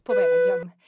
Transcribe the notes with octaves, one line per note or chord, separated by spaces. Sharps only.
B4